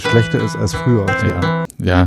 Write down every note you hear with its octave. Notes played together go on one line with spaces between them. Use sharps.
E3 B4
E3
E3
C4
E3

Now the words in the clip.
schlechter ist als früher. Ja, ja,